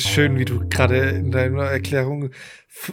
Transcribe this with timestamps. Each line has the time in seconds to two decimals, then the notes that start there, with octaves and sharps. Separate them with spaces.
0.05 G2
0.51 F2
0.75 F#2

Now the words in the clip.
ist schön, wie du gerade in deiner Erklärung